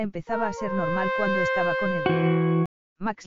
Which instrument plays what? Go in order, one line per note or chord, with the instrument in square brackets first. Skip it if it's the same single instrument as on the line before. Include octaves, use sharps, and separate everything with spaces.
[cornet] A#4
C5
[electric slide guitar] E3 F#4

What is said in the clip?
empezaba a ser normal cuando estaba con él? Max